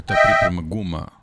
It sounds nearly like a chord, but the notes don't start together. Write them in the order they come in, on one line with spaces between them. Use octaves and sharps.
G5 D#5 E5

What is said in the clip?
je ta priprema guma